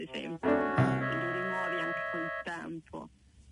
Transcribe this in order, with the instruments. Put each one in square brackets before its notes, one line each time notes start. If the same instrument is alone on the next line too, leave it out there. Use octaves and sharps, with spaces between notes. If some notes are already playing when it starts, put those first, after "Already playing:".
[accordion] C3
E3
[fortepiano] F2 A3 D4 [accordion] C#4 F#4
[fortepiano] C2
[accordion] C#5 D#5 E5